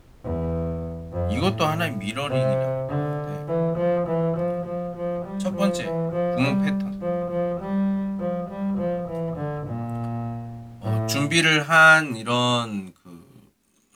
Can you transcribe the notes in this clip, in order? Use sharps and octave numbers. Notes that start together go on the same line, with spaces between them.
E2
F2
A2
C3
D3
E3
F3
E3
F3
F3
F3
G3
F3
E3
F3
G3
F3
F3
G3
F3
G3
F3
E3
D3
A#2
A2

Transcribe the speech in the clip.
이것도 하나의 mirroring이라고 보는데 첫 번째 부모 패턴. 어, 준비를 한 이런 그